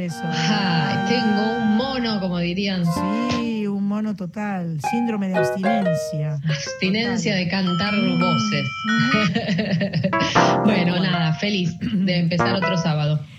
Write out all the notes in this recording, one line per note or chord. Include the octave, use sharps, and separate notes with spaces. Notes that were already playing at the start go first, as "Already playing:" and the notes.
A#3 G5
B4 C5 F5
D4
G5 G#5
F#4 B4 D#5 G#5
C5 C#5 F5 G5
A#4 D#5
C#5
C5
E6 G7
D7
E6 D7
E6 F#6 A#6
D#6 C#7 D#7
E4 C#5
C3 E3 F3 G3 A#3 D4
F5
A#2 A#3
B4 E5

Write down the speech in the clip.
eso? Ay, Ay, tengo un mono, como dirían, Sí, un mono total. Síndrome de abstinencia. abstinencia Total. de cantar Mm, voces. mm. bueno, nada, feliz de empezar otro sábado